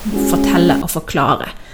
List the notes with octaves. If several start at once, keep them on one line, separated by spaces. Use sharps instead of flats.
G#3 C#4 F#4